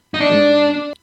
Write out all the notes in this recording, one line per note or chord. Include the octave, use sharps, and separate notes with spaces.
D#4
D4